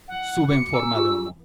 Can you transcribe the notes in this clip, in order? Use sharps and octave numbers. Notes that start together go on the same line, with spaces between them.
F#5
F#4 D6 C#7
G#5 A#5 D6 E6
F4 G4 G#4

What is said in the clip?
sube en forma de humo.